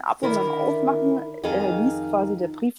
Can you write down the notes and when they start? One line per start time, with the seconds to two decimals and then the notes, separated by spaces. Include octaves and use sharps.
0.23 D3 D#3 E4 A#4
1.43 F2 D#3 D#4 G#4 F5 A#5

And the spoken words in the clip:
ab und beim Aufmachen äh, liest quasi der Brief